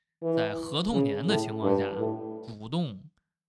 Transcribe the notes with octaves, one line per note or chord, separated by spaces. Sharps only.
E3
C#3
A2
G2
A2